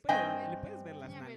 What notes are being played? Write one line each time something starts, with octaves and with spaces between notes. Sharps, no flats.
G2 C4 D#5 G5 G#5